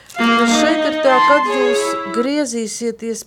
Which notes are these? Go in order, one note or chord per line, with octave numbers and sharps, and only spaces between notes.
A#3 F5
D#4
A5 C6
G#4 C#5
E4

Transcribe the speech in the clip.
ka šeit ir tā, kad jūs griezīsieties